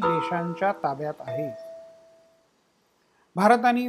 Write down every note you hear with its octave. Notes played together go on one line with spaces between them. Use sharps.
E4 G#4 B4 B5 D#6 E6
E5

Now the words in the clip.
देशांच्या ताब्यात आहे. भारताने